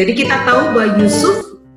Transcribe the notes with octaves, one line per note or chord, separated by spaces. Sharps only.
B4
D#5
D4
A4